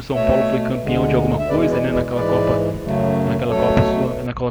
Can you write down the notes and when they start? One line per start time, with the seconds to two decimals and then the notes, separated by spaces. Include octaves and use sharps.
0.14 B2 A3 C#5 E5
0.82 D2 D3 G#3
1.39 E5
1.49 E2 B2 G#3 B4 D5
1.71 B4 D5
1.93 B4 D5
2.16 G#2 E3 G#3 B4 D5
2.83 F#2 C#3 F#3 A3
3.49 B2 F#3 A3 A4 C#5